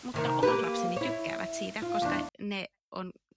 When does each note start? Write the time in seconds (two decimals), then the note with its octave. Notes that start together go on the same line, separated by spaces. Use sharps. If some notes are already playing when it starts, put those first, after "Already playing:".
0.14 C3 D#3 A#4
0.43 A#3 G4 B4
0.96 E4 C#5
1.82 F4
2.02 E2 D4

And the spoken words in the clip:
Mutta omat lapseni tykkäävät siitä, koska ne on,